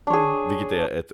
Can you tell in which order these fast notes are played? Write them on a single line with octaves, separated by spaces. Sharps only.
D4 C#5 G#4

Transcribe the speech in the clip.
Mm. vilket är ett